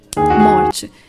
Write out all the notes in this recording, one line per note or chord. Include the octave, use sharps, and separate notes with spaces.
D#2 G#4
F#4
G#4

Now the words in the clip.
morte.